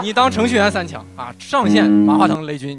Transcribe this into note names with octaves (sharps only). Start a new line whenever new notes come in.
F#2
G#2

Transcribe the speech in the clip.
你当程序员三强啊，上线马化腾、雷军。